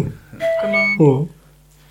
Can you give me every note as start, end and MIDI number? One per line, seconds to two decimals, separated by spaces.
0.41 0.82 76
0.73 0.94 97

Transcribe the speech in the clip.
Genau. Oh.